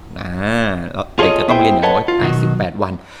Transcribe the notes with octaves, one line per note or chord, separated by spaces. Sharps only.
F4 G#4 A4 B4 C#5 D#5
B3 E4 G#4 C5 E5 G5
A4 B4 C#5 D#5 F#5 A5
F4
B2 D#3 F#3